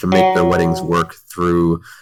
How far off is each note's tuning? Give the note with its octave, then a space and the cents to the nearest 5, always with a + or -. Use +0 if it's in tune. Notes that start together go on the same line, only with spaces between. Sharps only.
F#3 +15